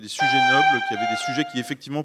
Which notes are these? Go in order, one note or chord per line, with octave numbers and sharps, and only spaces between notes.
G5
F5